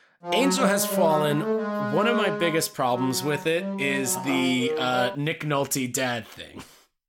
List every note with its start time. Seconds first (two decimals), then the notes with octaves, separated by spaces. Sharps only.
0.23 F3
0.40 F#3
0.56 G3
0.73 G#3
0.90 G3
1.07 F#3
1.23 G#3
1.40 A3
1.56 G#3
2.91 F#3
3.58 G3
3.80 G3
4.02 F#3
4.25 F3
4.58 D#3
4.92 G3